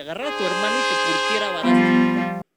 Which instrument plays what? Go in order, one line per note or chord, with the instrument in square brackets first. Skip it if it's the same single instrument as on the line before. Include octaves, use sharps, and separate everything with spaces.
[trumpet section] D4 G#4 [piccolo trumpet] C5
[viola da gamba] F3 G3 F4 [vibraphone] B3